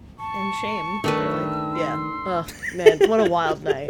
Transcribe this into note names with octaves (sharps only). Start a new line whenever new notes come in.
A5 C#6
D#3 A3 D4 B4 E6
C6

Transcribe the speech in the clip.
and shame, really. yeah. Oh man, what a wild night.